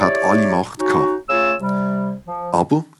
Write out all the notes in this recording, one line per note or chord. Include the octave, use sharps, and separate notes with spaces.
E4 G4 C#5 D5
C#4 D#4 F#4
C#3 A3 F4 C#5 E6
C3 G3
F3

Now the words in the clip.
hat alle Macht gehabt. Aber